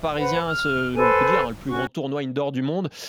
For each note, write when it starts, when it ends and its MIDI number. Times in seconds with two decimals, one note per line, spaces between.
0.17 0.38 71
0.17 0.38 72
0.17 0.38 78
0.45 0.87 89
0.95 1.42 69
0.95 1.42 71
0.95 1.42 72
0.95 1.42 80
1.68 1.85 61
1.68 1.85 66
1.68 1.85 85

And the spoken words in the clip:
parisien, ce, on peut dire, hein, le plus grand tournoi indoor du monde.